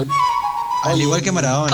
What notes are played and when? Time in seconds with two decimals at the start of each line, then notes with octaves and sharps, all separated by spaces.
0.10 C#6
0.19 B5
0.29 A#5
0.42 G#5
0.56 A#5
0.70 B5